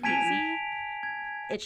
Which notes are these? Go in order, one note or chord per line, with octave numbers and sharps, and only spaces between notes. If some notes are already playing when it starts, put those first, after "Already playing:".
G#5 A5 G#6 B6 D7 F7
G#6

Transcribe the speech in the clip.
Mhm. easy. It's